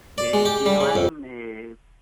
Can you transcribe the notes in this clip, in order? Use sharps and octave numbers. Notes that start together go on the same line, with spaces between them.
D5
G#3
G4
G3
C#3
F2